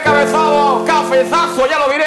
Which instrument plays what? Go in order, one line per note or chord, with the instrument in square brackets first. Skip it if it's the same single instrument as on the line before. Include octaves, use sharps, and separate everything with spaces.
[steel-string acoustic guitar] F3 A3 C#4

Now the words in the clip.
cabezado, cafezazo, ya lo diré,